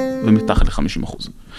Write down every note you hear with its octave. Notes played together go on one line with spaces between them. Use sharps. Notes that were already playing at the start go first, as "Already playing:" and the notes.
Already playing: C4
A3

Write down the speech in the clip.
ומתחת ל-50%.